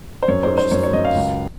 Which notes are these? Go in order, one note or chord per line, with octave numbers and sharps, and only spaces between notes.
C5
F#2 C#5
C5
D#4
C5
F#2 C#5
C#5
F#2 D#5
F5
C#2